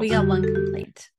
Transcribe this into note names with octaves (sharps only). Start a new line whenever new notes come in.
F2 D3 G3 F#4
G4
F#4
A4
G4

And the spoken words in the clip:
We got one complaint.